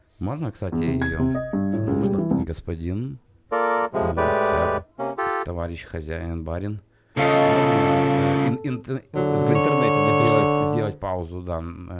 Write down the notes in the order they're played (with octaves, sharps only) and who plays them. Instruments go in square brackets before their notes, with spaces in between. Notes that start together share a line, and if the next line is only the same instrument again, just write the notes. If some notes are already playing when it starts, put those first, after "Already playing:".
[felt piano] E2
C3
G#6
C3
D#5
G2
A2
C#2
G3
E3
C2
[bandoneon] A#3 F4 A4 A#4 D5
A2 C3 F3 G#3
A2 G#3 G4 B4 D5
C3 A#3 C#4
F4 G4 A4
[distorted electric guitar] C#3 A3 [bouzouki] C#4 F4 D#5 [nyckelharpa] A4
[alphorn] D3 [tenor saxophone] F#3
[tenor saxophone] C#5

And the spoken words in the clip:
Можно, кстати, ее Нужно. господин, э, сэр, товарищ хозяин, барин. Можно э, ин- ин- э, здесь интернете напиши. сделать, сделать паузу, да,